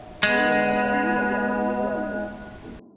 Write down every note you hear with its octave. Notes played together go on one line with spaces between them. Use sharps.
G#3 B3